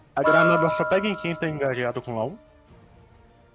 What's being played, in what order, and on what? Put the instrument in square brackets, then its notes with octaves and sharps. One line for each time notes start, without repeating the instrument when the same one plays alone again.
[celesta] D#5 B5 C#6 E6 F6